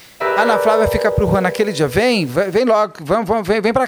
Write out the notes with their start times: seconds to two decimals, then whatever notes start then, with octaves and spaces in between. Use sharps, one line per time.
0.20 G4 G#4 A#4 B4 D5 E5